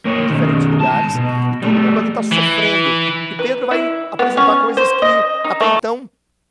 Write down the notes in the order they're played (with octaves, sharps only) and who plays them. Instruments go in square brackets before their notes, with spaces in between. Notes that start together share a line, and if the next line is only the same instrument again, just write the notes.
[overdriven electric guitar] A#3 C#5
B2 D#3
G#2 A5
B2
G3 A3
[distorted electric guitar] E3
[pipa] B4
E4
B3
C#4
C5
D#5
D#4
A3